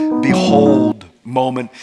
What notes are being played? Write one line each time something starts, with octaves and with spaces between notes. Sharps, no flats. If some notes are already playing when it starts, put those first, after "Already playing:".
Already playing: D#4
B3
F#3
A2
D#4